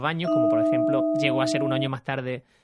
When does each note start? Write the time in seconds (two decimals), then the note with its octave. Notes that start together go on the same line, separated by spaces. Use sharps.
0.24 D#4 E5